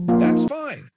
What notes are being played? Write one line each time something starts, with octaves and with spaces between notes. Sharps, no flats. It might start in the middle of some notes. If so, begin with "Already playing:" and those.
Already playing: F3
A#3 F4
D#4